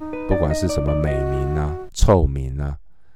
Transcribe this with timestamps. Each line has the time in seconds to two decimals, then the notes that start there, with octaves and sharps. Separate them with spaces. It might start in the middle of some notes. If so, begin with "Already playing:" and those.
Already playing: D#4
0.13 B4
0.31 D5
0.51 D#5
0.69 D5
0.88 D5
1.07 F#4 D#5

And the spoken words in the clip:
不管是什么美名啊、臭名啊，